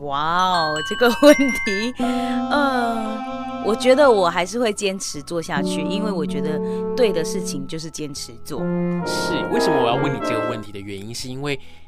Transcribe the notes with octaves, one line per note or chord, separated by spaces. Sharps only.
C#6
G6
F#7
F#7
A#5
C7
C7
A6
B3 C4 F5
F#3 D4
A3
F3 F4
G#1 D2 D#3 F3 A#4
C4 E4 G4 A#4 D#5 G#5
C#3 F3 A#3
A3 D4 D#4 G4 C5 E5